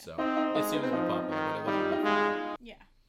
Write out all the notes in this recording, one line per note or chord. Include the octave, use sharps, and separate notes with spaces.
C4 D#4 D#5
D#4 D#5
G#3 D#4 D#5
B3 B4
C4 C5
F3 D#4 D#5
D#3
G3 D#4 D#5
F4 F5
D#4 D#5
G#3 F4 F5